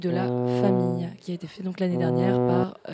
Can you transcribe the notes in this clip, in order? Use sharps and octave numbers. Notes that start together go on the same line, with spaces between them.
B2
B2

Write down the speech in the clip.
de la famille, qui a été fait donc l'année dernière par